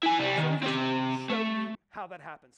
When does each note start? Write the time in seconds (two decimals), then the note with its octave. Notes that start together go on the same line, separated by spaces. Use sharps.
0.03 E4 G#5
0.18 C2 G3
0.38 D#3
0.63 C4 G4
1.30 A3